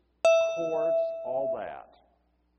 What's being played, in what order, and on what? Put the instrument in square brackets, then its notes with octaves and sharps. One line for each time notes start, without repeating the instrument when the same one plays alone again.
[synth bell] E5